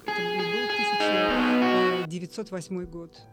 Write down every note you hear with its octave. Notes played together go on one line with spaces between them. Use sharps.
G#4
G#4
G#4
D#4
B3
F#4